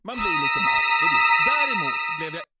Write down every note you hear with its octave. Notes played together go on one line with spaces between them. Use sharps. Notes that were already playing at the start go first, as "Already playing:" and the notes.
A#5 D#6 E6 B6